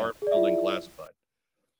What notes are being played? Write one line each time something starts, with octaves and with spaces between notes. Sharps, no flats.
E4 F4 G#4 D5 E5